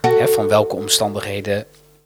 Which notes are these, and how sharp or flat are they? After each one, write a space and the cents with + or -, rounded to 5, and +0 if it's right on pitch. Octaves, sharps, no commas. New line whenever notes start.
F#4 +0 A4 +25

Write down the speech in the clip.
Hè, van welke omstandigheden